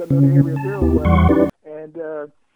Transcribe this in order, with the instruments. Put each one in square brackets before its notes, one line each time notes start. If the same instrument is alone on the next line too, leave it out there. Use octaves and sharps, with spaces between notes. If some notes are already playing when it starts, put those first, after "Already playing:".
[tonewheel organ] C#3 C#4
A5
D#2 B3 E4 G4
E2 E3 G3 F#5 C6 C#6
C#4 D#4 E4 G4 B4 D5